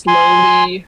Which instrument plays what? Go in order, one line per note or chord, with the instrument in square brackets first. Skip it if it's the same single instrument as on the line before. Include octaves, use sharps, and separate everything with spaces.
[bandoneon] G#5 C6